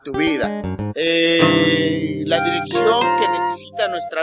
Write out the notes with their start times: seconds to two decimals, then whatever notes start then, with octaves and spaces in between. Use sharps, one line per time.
0.14 G4
0.27 D4
0.43 G#3
0.64 F#2
0.79 G#2
1.39 G2 C3 D#3
2.34 F5 G5 F6
2.71 F4 A#4 C#5 A#5
3.01 F4 C5 A#5
3.74 F5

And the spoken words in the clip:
tu vida. Eh, la dirección que necesita nuestra